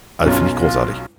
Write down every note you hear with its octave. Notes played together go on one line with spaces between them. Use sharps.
B1 B2 F#3 C#4 F4
F4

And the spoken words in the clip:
Also finde ich großartig.